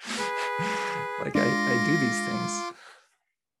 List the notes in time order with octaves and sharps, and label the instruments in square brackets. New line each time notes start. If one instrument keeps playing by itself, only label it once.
[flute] G#4 [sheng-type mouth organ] B4
[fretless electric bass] G#3 D4 [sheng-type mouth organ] F4 C6 D6 [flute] A#6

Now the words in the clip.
like I, I do these things.